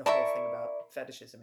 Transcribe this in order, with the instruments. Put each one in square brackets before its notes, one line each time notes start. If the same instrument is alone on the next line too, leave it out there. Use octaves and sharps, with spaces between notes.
[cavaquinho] E4 A#4 C#6 [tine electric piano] D5 [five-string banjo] E5 A5